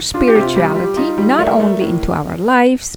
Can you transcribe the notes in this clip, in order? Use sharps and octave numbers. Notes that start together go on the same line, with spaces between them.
D4 F4
G4
C3
F4
G3 G4
F4
G3
G4
D#4 F4
G3
A3 A#4 D5
A3
A2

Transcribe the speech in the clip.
spirituality not only into our lives